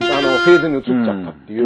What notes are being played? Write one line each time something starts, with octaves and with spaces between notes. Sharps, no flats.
F4
G4
F4